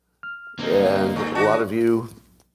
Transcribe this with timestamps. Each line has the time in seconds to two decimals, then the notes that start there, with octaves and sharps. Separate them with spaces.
0.23 F6
0.59 D3 A#3 C4 D#4
0.79 G3 F5
1.16 G2 D#3
1.35 G#3 D4 F#4 A5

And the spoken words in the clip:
And a lot of you